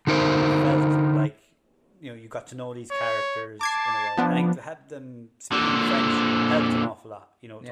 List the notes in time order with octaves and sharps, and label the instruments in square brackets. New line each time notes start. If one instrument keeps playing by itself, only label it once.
[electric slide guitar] D3 D#4 A#4 C5
[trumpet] C#5
[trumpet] A5 [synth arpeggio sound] D6 G#6 C7
[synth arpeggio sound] F3 B3 D4
[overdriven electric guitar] A#2 D3